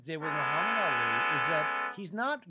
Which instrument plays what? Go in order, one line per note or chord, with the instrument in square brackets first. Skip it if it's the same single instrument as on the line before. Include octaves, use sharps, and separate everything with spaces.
[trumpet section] G#3 B3 C#4 A4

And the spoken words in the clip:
did with Muhammad Ali is that he's not